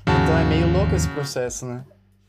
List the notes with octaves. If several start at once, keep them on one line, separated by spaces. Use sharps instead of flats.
D#2 G#2 C#3 F3 F#4 A5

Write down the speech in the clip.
Então é meio louco esse processo, né?